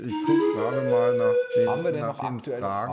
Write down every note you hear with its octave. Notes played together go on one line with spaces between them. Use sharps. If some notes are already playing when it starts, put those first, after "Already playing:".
D#4
E4
G#4
A#4
C#5
B4
B4